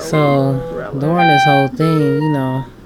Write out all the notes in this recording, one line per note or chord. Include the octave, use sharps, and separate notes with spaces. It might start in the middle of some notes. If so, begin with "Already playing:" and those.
C6
E3
F3
G5
A4
A#4
A#5